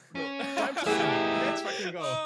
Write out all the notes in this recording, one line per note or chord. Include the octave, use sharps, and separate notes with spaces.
C#4
A3 B3 E4 G4 G#4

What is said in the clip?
So. Primetime. Let's fucking go.